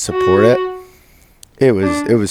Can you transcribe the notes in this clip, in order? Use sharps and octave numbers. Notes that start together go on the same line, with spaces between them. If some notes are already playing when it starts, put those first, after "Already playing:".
F#4
D4